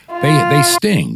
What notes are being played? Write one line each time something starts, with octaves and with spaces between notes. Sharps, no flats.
F4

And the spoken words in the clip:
they, they sting.